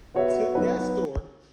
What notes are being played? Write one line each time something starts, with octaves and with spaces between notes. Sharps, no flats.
B3 F#4 C#5 E5
F#3 B3 D#4 F#4 B4